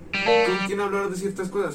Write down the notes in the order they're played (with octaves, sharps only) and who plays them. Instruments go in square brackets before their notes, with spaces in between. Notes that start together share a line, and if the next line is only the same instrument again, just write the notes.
[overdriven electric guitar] G3
[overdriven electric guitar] A3 [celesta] A#4 D5 F5 A5
[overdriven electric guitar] G3